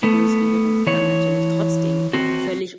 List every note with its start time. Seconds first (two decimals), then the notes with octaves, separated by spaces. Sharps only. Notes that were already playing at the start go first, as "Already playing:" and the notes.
0.03 A3 B3
0.87 E3 C#5
2.13 C4 F#4